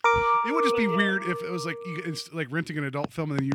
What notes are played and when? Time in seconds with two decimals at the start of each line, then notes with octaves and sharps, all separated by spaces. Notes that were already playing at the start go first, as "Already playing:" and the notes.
0.04 A#4 D6